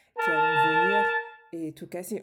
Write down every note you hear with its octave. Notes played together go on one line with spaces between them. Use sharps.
A#4 A5